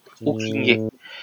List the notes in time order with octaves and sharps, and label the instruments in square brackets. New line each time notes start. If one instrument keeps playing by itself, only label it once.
[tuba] A2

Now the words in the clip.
웃긴 게